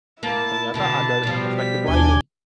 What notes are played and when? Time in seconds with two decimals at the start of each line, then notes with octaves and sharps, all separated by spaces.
0.23 A#3 E4 A5
0.74 B2 D3 A5
1.23 B2 F3 G3
1.57 B6
1.88 D#2 D4 G#5 D6 G7